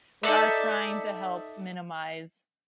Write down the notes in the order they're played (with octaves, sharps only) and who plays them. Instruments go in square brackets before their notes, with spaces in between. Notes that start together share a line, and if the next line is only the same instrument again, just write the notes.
[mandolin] D#4 A4 D5 E5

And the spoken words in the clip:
we are trying to help minimize